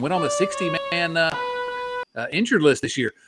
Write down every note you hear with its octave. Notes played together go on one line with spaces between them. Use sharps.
D5
C#5
B4
B4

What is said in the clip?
Went on the 60 man uh, uh, injured list this year.